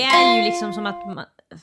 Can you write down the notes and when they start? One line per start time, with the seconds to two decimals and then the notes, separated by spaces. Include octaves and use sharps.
0.10 F4 C6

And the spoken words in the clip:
Det är ju liksom som att man,